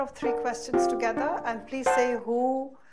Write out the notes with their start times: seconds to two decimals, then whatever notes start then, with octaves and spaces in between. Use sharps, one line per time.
0.22 D4 A#4 F#5
0.74 C4 F4 G4
1.17 D4
1.86 C5 F#5 A5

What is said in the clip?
of three questions together, and please say who